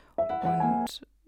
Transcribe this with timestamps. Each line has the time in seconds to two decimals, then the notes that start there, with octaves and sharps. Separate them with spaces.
0.18 E5
0.29 E4 F#5
0.45 E4 F#5
0.60 A#3 G#5